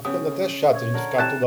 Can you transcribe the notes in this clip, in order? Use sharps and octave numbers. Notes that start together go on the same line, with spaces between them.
C#3 B3 G5 D#6
C#5
D3 A#4 F#5
E3 C4 G4 A#4 A5 F#6 A6 E7